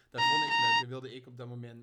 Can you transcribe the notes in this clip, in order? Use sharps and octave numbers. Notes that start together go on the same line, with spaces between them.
A#5
A#5